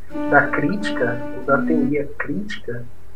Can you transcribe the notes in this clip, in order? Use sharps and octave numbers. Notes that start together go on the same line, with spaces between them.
D4
D4
B3